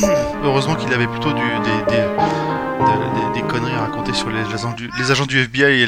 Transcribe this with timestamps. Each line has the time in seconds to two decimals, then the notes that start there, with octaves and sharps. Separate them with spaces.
0.03 D4 D5
0.33 G#3
0.65 A#2
0.95 A#2
1.25 D4
1.56 G#3
1.87 G#3 D5
2.18 D#3 G#5
2.50 C4
2.80 C3 A#5
3.10 G#3
3.42 D#3
3.72 D4
4.03 G3
4.35 F4